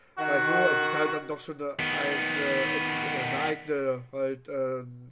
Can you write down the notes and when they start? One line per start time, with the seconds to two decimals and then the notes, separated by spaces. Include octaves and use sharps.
0.17 D#3 F#4
1.79 D#3 B3